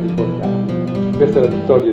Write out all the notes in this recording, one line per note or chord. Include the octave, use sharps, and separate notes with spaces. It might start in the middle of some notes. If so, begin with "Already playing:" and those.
Already playing: F3
D3
B2 E3
B2 G3
B2 F3
F3
G2 G3
G3
E3
A3
G2 A3
G3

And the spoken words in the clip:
di portarlo. Questa è la vittoria